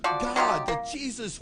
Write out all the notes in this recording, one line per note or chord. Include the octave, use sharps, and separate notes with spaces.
F3 F#4 D5
F#3 D#4 F4 G4
A#3